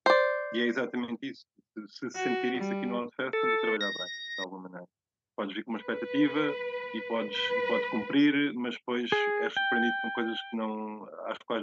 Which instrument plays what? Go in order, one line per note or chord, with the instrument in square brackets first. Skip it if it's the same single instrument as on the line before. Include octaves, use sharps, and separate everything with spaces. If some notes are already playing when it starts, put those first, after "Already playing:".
[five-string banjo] C5 D5
[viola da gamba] F#4
G3
[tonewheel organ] A4
A#6
[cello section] B4
B4
[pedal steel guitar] G#4
G5